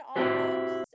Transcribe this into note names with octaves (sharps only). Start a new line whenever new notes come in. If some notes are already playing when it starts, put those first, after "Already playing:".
C4 E4 F#4 G4 C5